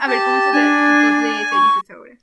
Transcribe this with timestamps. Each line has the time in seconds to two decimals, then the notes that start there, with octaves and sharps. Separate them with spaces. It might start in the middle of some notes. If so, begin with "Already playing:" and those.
0.07 G4 A5
0.53 D4 G#5
1.52 C#6